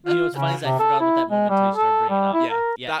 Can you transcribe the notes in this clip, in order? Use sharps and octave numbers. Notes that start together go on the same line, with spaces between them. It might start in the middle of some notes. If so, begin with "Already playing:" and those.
F4
C#3
C3
A4
E4
G#3
G3
A4
G3
E4
A#4